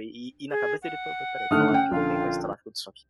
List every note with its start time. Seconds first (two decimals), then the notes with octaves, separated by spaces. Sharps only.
0.50 G#4
0.82 F#5
1.51 D3 D#3 A3 D#6 F6 F#6
1.71 C#4 G5
1.91 A#1 D3 F4